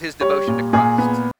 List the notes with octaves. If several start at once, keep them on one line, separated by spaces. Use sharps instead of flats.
G3 C#5
A#2
A#2 G#4
B3